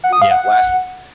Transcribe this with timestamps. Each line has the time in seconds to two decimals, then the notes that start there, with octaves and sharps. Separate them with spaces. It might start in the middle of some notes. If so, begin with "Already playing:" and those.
0.04 F#5
0.13 D#6
0.22 F5
0.31 F#5